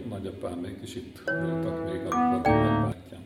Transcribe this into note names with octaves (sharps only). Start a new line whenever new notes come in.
E3 C#5
B3 D6
D2 A2 A3 A#3 D#4 D5 G5